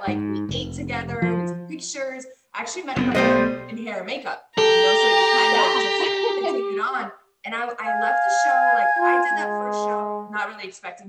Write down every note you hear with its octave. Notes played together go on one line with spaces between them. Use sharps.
G#2
F1
F3
F#1 B3 C4
B1 G3 A3 B3 C5 D#5
G4 A4 A#5
F5 G#5
F4
G#3